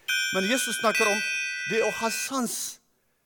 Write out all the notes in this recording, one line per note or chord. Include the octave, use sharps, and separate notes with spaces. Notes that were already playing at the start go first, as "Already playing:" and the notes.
F#6 G6 D7 D#7 G7
G6 B6 D#7 E7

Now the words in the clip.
Men Jesus snakker om det å ha sans